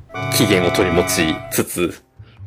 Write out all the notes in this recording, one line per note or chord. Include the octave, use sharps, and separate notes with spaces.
F#2 A2 C#3 E5 F#5 D6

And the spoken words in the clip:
期限を取り持ちつつ、